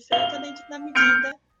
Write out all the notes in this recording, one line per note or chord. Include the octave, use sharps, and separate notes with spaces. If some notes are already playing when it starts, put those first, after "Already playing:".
F5 F7 G7
F6 G6 C#7 D7 F7